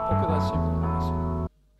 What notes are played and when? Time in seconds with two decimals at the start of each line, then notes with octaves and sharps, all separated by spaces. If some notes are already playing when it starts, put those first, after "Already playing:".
Already playing: E3 A3 E4 A4
0.11 G2
0.28 F#2 C#3 F#3 B3 E4
0.54 E2
0.82 C#3 F#3 B3 E4